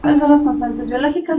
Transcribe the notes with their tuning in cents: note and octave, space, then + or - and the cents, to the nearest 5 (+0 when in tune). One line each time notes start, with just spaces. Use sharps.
D4 +5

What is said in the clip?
¿Cuáles son las constantes biológicas?